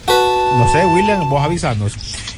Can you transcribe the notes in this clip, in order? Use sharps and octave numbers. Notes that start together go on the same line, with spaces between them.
F#4 B4 A5